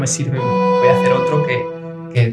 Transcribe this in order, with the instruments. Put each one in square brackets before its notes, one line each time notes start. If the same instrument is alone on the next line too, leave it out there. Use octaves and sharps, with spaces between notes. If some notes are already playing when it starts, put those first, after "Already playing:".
Already playing: [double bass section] E3
[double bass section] F#3 [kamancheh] B4
[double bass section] E3